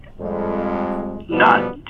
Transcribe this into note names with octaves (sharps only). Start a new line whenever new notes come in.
F2 G3 G#3
A1 B2 F3 G3 B3 B4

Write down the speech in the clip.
Not